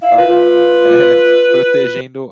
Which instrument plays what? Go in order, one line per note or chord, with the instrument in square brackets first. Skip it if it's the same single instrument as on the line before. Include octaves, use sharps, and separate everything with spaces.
[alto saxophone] E4 [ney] F5
[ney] F4 [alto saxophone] B4